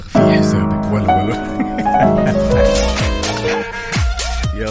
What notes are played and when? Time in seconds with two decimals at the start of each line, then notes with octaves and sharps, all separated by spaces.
0.15 G#2 D#3 F#3 E5
1.08 F#5
1.85 G#5
1.94 F#5
2.02 G#2 D#3 F#3 E5
2.18 D#5
2.34 C#5
2.50 B4
2.58 C#5
2.65 B4
3.44 A#4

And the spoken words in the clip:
في حسابك. ولول يا